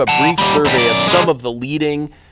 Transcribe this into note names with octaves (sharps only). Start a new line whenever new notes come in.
F#5 A5
D#2 G3
D#2 G3
F#2 D5
D3 G#3